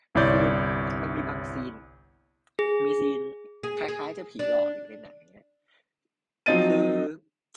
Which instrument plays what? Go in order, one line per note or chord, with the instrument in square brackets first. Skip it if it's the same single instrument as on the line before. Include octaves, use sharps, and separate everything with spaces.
[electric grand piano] G1 C2 E4 C#5 D5 G6
[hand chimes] G#4
[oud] G#4
G#4
D4
[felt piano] F3 F#3 C4 D#4 A6 D#7